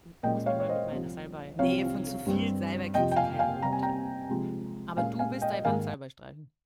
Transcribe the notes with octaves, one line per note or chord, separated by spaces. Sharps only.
A#2 G#3 C#4 D#5 G5
C#5 F5
C#5
C5 D#5
C2 C3 F3
C2 C3 F3 C4 C#5 F5
G2 G3 C4
F2 C3 F3 D#5 G5
G5
F5 G#5
F5 G#5
C3 G3 C4 A#5
G#5
G5 A#5
C3 F3 G#3 C4
A#2 G#3 C#4 F5 G#5
F5 G#5
D#5 G5
G#2 D#3 A#3 F5 G#5